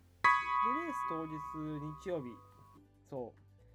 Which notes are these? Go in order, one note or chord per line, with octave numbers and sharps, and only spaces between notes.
B5 C#6 D#6 G#6 B6